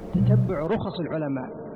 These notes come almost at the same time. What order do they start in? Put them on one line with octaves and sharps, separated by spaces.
F#3 G3 B2